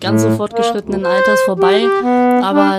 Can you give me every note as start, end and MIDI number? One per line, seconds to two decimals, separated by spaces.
0.03 0.33 45
0.52 0.71 58
0.82 0.96 38
1.03 1.46 72
1.59 1.76 67
1.81 1.99 67
2.02 2.39 59
2.53 2.68 62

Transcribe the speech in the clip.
ganz so fortgeschrittenen Alters vorbei. Aber